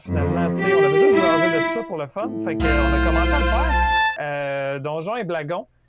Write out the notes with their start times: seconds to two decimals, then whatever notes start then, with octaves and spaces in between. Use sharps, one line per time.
0.11 F2
0.61 G4
1.15 E4
2.23 A2
2.60 B1 F4 C5
3.71 A5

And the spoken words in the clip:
finalement, tu sais. On avait juste jasé de ça pour le fun. Fait qu'on a commencé à le faire. Euh, Donjon et Blagon.